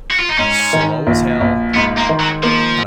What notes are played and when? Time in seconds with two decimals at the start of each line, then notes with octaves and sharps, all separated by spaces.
0.11 F#4
0.19 F4
0.29 D#4
0.38 G#2 C#4
0.73 D#3
1.07 A#1
1.41 A#1
1.75 G#2 B3
1.98 A#3
2.09 D#3
2.20 F#3
2.43 F3 A#3